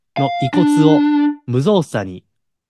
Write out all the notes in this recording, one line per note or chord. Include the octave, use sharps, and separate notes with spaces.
F5
D4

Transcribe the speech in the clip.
の遺骨を無造作に、